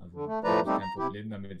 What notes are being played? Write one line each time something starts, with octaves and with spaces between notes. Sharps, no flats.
D3
A3
A2 F3 A3 B4 D5 A#5
G3 A3 C4 D#4 G4
A#5
C3 E4 G4